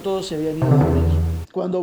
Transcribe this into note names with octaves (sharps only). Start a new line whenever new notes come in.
C3
D3
E2